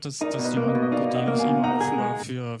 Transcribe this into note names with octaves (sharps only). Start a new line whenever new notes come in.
D#4 A#4 D5
B2
B4 D#5
A#3
B4 D#5
B2
D#5
D#4 D5 F5
B2
D#5 F#5
A#3
F5 G#5
B2
D#4 F#5 A#5
G#4
G#3